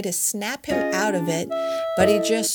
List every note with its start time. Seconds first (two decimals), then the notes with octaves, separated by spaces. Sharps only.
0.70 C#4 F4 G#4 D#5
1.06 D4
1.51 E5
2.00 E4 A4 D#5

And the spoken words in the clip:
to snap him out of it, but he just